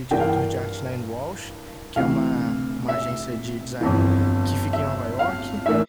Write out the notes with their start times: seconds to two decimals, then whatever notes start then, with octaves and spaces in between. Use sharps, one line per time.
0.11 G2 E3 A#3 D4 G5
0.20 F5
0.29 G5
1.96 D2 C3 E3 F5
2.88 E5
3.81 G1 F2 E3
4.73 E5
5.19 F5
5.66 A2 E3 A#3 D4 E5